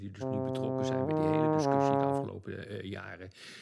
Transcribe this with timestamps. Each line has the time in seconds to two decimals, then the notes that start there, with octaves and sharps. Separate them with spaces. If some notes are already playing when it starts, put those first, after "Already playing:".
0.21 C3
1.06 D#3
1.62 C#3